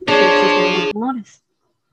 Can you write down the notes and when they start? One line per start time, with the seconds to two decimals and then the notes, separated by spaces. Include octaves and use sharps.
0.08 F3 D4 G#4 C#5